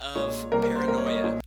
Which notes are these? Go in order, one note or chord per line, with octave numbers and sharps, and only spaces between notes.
A#2 G#3 C#5
C3 G3 A#3 A#4
A#4
C5
G#2 G3 A#3 A#4
C#5
D#5
C#5
A#2